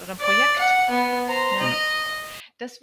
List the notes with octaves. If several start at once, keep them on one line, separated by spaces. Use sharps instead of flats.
D5
F#5
B3
C5 A#5
D#5